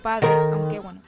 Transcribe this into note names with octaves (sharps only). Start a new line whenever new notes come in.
D#3 A#4